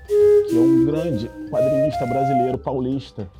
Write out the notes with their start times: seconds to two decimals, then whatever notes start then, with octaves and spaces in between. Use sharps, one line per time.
0.09 G#4
0.49 E4
0.97 C5
1.12 D#4
1.53 D#5
1.92 F5